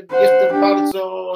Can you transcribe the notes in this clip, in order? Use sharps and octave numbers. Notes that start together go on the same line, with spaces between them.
C5 F#5
D4 G4